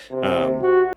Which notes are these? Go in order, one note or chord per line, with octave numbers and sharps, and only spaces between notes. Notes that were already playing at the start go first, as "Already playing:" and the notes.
C3
F#4